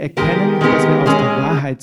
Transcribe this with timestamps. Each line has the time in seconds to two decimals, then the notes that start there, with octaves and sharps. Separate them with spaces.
0.17 D#3 G#3 B3 G4 A#4
0.61 D#3 G#3 B3 G4 A#4
1.06 G#3 C#4 G#4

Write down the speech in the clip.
erkennen, dass wir aus der Wahrheit